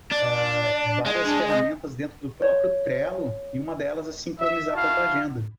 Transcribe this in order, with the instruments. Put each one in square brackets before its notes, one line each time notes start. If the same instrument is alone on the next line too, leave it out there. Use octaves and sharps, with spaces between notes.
[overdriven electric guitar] D4 [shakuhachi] D5
[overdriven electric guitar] G#3
[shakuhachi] D4
D#5
[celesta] C#5
[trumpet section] E5
E4 F#4 F5 A5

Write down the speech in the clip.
ah, várias ferramentas dentro do próprio Trello e uma delas é sincronizar com a tua agenda.